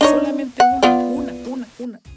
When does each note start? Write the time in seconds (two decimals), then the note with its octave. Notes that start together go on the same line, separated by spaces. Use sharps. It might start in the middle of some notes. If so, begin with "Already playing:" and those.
0.01 D4 D#4 C#5
0.60 F#5
0.83 B3 F4 D5